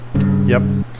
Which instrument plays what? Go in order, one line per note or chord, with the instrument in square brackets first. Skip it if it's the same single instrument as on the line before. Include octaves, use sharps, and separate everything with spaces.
[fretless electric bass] G2 C#3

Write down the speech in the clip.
Yep,